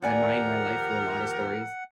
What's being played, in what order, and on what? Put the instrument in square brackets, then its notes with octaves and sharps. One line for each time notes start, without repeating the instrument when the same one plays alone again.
[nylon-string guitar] D#2 D5 G#5 [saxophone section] F3 G4 A#4 [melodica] F#5